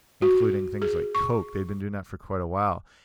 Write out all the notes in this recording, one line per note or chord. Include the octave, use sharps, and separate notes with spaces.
F#4
G#4
C#6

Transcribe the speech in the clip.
including things like Coke. They've been doing that for quite a while.